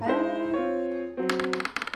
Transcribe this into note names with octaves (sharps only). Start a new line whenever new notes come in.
G#3 D#4 E4 C5
C4 F4 C#5
F#3 C4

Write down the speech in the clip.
Ah.